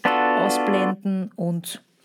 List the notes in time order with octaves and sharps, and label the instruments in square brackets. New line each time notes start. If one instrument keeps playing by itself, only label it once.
[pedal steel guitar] B3 D4 F4 F#4 A4